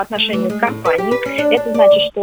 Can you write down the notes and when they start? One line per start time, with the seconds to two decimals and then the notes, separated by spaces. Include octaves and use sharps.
0.16 A3
0.33 E3
0.50 G#3
0.67 A2
0.85 B4
0.98 G4
1.11 B4
1.26 C#4
1.38 D4
1.57 D4
1.75 D5
1.92 D2